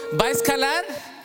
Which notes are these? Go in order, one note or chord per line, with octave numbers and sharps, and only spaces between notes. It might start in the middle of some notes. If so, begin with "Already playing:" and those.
Already playing: A#4
D5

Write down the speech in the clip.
va a escalar,